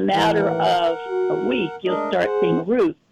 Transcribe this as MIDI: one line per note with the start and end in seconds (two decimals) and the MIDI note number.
0.13 0.72 39
0.13 0.72 45
0.13 0.72 52
0.13 1.76 70
0.13 1.76 78
1.06 1.63 66
1.85 2.10 56
1.85 2.10 57
1.85 2.11 62
1.85 2.11 70
1.85 2.11 75
2.22 2.54 68
2.22 2.60 72
2.22 2.60 78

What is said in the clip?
matter of a week, you'll start seeing roots